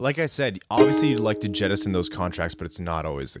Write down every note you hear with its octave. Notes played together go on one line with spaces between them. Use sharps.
D#4 G#4